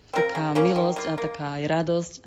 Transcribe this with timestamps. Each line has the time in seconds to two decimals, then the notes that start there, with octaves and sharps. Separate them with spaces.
0.13 C4 F4 A#4
0.35 C#3
0.55 F3 A#3 C#4
0.76 D#3
0.96 A#3 F4
1.18 A#3